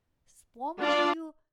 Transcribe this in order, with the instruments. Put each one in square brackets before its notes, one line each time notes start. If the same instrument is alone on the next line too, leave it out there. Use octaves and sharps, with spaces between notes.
[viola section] D4 F4 [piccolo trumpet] D5